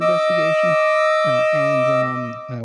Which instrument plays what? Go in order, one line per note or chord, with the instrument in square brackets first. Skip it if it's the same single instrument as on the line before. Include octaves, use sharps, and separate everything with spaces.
[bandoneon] D#5 D6 E6